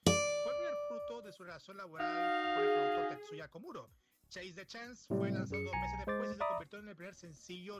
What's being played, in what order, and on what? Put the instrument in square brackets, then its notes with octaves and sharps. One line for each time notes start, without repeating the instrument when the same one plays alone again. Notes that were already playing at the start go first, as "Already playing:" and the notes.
[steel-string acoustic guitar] D5
[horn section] D#4 F#4 F5
[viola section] G#4
[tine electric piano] A2 C3 F#3 G3 C4
F#2 G#4 C#7
B1 G#5 A#5 C#7
G#3 C5 D6 A6
D5 E5 A#5 B5 D6 D#6